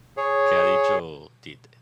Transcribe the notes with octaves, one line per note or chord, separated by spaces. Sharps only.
G#4 C#5